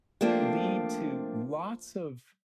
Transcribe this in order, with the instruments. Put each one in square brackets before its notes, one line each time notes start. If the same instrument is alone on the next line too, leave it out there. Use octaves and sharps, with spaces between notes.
[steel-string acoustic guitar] F3 A3 A#3 C4 D4